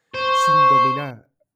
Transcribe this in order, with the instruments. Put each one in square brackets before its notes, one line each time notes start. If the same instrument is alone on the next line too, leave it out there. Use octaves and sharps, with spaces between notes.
[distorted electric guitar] C5 [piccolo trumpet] C#6